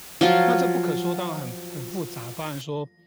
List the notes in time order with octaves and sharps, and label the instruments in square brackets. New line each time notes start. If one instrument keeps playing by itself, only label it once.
[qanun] F3 F#3 F4